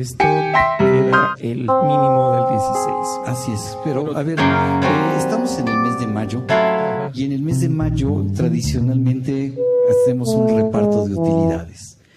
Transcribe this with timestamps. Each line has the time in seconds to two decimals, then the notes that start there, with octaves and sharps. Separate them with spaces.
0.20 G4 G5 G#5 C#7
0.54 E5 G5 C6 A#6 B6
0.79 C3 G3
1.13 C6 D#6 F6 G6
1.68 C4
2.74 G#4
4.37 F#2 C#3 A#3 C#5 F5 G5
4.82 F#3 G3 C4 C#4 F#4
5.67 D5
6.49 F#3 A3 E4 F4 F5 F#5
7.51 C3
7.81 A#1
8.08 G2
8.41 E3
8.64 D2
8.80 B2
9.58 B4
10.25 A3
10.74 G#3
11.15 E3